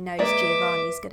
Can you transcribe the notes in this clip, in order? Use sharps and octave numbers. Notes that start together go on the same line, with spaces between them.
G#3 A#3 B4 D5 E5 D6